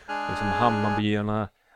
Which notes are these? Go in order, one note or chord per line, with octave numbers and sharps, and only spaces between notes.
G#3 D4 G#4 G#5 F6 F#6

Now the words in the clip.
liksom Hammarbyarna,